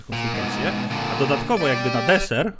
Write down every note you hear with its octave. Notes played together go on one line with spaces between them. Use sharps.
A#2
G#2 B2
A#2 D3
G4 D5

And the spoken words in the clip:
konsultacje. A dodatkowo, jakby na deser